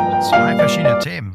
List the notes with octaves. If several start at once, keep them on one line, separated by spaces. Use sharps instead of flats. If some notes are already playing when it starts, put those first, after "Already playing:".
Already playing: G2 F3 A#3 G5 A#5
G5
A#2 G3 A#3 F5
D5
D5